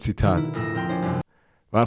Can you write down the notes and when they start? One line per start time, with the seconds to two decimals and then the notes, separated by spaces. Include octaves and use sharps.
0.21 B2 D3 D#3
0.37 E4
0.53 A#1 F2 A2 A3 E6 A#6
0.75 C4 A#4 G5 C6
0.89 C#4 D4 E4 C5
1.02 C2 F#2 C3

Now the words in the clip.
Zitat? War